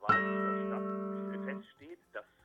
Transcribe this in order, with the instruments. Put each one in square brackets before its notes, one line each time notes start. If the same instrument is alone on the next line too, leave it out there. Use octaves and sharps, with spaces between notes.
[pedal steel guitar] G3 A3 [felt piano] E6 A#6